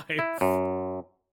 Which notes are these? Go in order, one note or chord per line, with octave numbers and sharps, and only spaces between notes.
E4
F#2